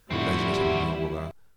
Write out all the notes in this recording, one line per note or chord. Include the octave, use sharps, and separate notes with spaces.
F1 F2 A2 D3 G3 C4 E4 F#4
E3